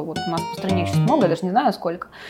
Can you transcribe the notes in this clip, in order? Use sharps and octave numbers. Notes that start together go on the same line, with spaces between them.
F#5
A#4
G3
G2
D#3
G3
D3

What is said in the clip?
Вот у нас по стране сейчас много, я даже не знаю сколько.